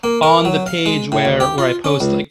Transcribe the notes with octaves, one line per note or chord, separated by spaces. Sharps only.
A#3
A#4
F#3
F5
G#3
A2
D2
G4
F4
C#4
C#2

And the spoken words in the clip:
on the page where where I post like